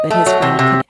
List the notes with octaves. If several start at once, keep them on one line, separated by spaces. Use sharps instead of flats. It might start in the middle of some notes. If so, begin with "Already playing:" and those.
Already playing: D#5
A3
F#3
C3
C3